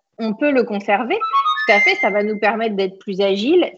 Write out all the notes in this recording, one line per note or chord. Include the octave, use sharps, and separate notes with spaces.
E6
C#6
D#6
A6
C7